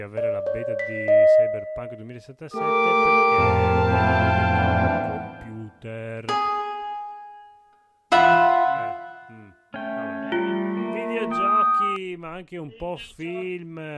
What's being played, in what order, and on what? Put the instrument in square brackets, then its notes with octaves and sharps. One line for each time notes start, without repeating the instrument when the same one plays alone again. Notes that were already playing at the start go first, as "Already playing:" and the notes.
[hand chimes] D5
C#5
B6
D#5
[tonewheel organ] A3 [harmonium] G4 A#4 [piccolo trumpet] D6
[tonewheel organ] F2 A2 C4 [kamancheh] F5 A5
[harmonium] F#3 E4 [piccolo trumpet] G5
[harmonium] E3 B3 D4
[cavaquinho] G#4
F4 E5 F#5 B5
[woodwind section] A3 [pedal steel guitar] C#4 G5
[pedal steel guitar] G3 [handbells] F4
[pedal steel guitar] A#3
[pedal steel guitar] G5 [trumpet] D#6